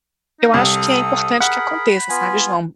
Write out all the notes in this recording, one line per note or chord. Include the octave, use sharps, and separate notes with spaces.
D#4
C2 A4 D#6
G#4 A#4 F#5 B5
B3 F4 G#5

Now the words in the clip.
eu acho que é importante que aconteça, sabe, João?